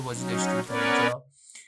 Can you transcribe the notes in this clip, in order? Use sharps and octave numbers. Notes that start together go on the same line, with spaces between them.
F#3 C#4 D#4
B3 C#4 A#4 B4 C#5 D5